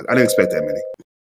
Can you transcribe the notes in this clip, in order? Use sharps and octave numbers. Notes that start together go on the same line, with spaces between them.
B4 C5 D#5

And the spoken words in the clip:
I didn't expect that many.